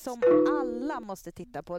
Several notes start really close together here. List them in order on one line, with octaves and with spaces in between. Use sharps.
B4 F4 D#4